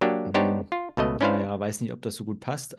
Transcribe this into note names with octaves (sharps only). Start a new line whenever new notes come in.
F#3 A#3 D4 G4
B3 D4 D#4 G4 C5 C#5
F4
C#2 B2 A3 D#5
C#4 D4 E4 B4 C5 F5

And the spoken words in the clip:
hm, naja, weiß nicht, ob das so gut passt.